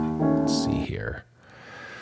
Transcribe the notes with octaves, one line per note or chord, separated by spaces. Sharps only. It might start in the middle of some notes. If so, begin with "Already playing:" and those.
Already playing: D#2
D#3 A3 C#4
D#2